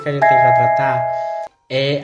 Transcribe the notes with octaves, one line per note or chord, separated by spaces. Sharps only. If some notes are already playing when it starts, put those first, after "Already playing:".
D#5 E5 G#5 G#6 A#6 C7